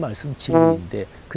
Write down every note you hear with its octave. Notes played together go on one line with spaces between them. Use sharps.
E3